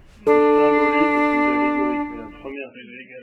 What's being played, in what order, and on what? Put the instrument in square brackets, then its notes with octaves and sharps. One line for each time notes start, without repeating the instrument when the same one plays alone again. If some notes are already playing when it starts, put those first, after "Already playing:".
[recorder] D4 [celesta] A4